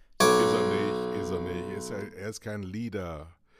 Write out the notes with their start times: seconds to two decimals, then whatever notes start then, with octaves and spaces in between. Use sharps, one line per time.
0.20 B1 C#5 D6